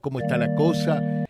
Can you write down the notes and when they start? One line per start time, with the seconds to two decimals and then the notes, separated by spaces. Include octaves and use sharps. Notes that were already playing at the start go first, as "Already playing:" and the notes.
0.19 D#3 G3 A#3 D5